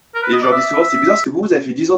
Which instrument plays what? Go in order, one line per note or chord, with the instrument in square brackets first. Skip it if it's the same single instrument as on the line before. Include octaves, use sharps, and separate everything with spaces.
[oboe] A#4
B4
D#5
D5
E5
E5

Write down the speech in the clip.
Et je leur dis souvent, c'est bizarre parce que vous, vous avez fait 10 ans